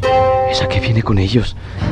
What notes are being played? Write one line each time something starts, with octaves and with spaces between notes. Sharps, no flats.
C4 G4 C5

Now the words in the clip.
Esa que viene con ellos